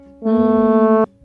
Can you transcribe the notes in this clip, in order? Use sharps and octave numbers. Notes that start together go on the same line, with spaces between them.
A3